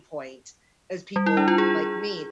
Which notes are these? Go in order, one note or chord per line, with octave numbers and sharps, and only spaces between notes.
G3
E4
D4
F4
G#4